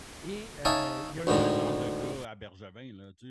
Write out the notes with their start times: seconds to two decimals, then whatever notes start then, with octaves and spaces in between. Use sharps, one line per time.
0.65 D#4 C#5 E5 F5 G#5 A5
1.27 D2 A2 D3 D#3 G#3